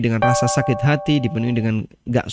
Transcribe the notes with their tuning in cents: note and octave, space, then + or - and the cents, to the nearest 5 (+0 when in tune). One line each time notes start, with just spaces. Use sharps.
D5 +0 G5 +0 C#6 +0